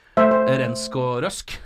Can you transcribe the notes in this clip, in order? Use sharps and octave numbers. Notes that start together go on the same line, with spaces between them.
A3 C5 E5
C5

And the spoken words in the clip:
rensk og røsk.